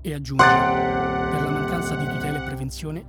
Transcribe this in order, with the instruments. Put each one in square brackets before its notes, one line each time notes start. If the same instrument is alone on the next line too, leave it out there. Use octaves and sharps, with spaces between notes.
[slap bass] D#1 F2 [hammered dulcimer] C3 G4 [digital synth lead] F#5 [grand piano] C6 F#6 A6